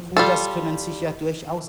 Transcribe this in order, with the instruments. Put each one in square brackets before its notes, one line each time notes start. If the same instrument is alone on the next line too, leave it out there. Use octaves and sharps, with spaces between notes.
[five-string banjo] G3 F4 A4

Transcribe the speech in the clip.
Bruders können sich ja durchaus